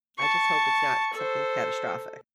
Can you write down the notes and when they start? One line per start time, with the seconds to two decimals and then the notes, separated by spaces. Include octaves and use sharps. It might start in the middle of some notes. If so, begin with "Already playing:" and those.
0.18 A5 C#6
1.13 A4 C5